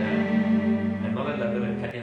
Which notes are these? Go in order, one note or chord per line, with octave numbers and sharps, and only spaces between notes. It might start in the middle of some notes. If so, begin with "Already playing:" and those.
Already playing: G2 D#3 G3 A3
E2 B2 G#3 A#3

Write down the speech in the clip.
um, I'm not a lover of cutting